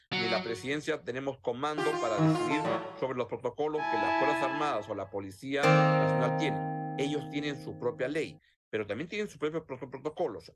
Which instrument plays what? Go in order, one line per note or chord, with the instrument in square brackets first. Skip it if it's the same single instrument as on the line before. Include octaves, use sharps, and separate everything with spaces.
[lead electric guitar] F#3
[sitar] F4 G4
F4
D#3
F4
A4
A2 F#3 G3
[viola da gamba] E4 [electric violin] G#5 A5
[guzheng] D#3 A#3 C4 D#4 D5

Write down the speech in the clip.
ni la presidencia tenemos comando para decidir sobre los protocolos que las Fuerzas Armadas o la Policía Nacional tienen? Ellos tienen su propia ley, pero también tienen sus propios protocolos.